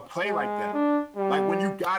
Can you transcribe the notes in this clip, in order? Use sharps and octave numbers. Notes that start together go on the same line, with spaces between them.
G#3
D4
G3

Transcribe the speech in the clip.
play like that. Like when you got